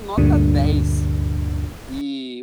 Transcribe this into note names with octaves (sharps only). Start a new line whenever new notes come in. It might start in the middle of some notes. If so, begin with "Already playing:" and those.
D2 G2 A#2 D3